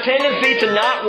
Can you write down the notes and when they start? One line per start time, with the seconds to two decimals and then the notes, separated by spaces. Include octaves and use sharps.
0.20 C#6
0.43 A#4
0.60 A4
0.82 D5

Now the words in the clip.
a tendency to not